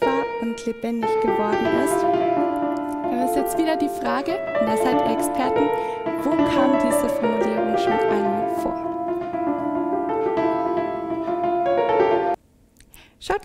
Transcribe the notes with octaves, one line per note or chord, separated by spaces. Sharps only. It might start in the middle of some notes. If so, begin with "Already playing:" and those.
A#4
A4
G4
G4
E4
E4
F4
F4
F4
E4
D4
D4
F4
A4
G4
F4
C#5
E5
E5
D5
A4
F4
D4
E4
F4
A4
A#4
E4
E4
E4
D4
E4
C#5
E5
D5
C#5
A#4
G4
F4
G4
G4
A4
F4
F4
E4
E4
F4
F4
F4
E4
D4
E4
F4
G4
A4
G4
E4
F4
F4
E4
E4
F4
F4
C#5
A#4
A4
G4
F4